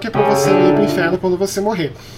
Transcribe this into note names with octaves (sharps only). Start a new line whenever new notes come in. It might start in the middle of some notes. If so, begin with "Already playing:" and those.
C#3 G4
A4
G#4
D3 G4
F4
D#4
E4
F4
G4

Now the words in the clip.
que é para você não ir para o inferno quando você morrer.